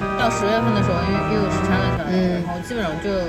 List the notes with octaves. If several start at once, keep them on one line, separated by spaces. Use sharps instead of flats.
G3 D#5
A#2
A#2
B2
E2
G3
D#3 E5
F#2
E5
G3
B2